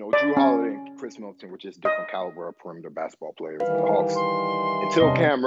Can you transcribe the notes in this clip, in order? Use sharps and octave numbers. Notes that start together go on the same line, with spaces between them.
D5
C#4
D#5
D#3 E3 G3 B4 F5
C6
C3 G3 C#4 D4 D#5 G7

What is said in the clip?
know, Jrue Holiday and Khris Middleton were just different caliber of perimeter basketball players, and the Hawks. Until Cam